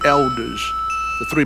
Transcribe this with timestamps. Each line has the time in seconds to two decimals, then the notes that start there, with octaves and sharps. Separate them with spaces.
0.01 E6
0.90 E7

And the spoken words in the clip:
elders, the three